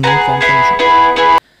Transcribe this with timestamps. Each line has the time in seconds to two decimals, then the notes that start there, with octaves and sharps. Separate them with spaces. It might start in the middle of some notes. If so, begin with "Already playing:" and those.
0.03 B3 E4 G#4 A#5
0.41 B3 E4 G#4
0.79 B3 E4 G#4
1.16 B3 E4 G#4